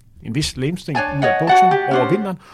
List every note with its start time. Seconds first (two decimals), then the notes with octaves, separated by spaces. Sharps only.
0.95 D4 C#5 G#5 A5
1.22 C#5 D#5 F#5
1.47 F#4 F#5 A5
1.71 G4
1.91 C#4 D4 C5